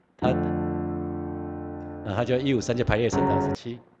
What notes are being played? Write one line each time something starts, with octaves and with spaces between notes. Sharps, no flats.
F2 D3 F3 A3
G1 F#2 C#3 F#3